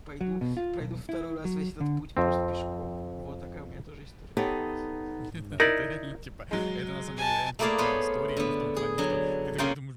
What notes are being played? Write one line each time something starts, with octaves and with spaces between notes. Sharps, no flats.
F#3
B2
F4
B1
E4
F#3
D3
F2 C4
B3 D#4 G4 A4 C#5
D#4 E4 A#4 D5
F#3 G#3
G#5 A5
A3 A#3 E4 G#4 D5 F5
B3 F4 C5 C#5 F#5
D3 B3
G#4
D3 F#3
C#3 A#3 C#4 F4 F#5 G5